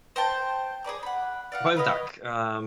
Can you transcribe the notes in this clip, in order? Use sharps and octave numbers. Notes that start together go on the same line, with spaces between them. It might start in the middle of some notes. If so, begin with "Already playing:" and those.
C5 G5 A5
G#4 B4 D5 D6
F#5 B5
D5 F5 F#5
B4 C#5 D#5 B5